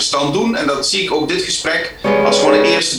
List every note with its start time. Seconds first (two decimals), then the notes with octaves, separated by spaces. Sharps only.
2.04 G3 G#3 B3 C#4
2.47 C#3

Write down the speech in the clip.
stand doen en dat zie ik ook dit gesprek als gewoon een eerste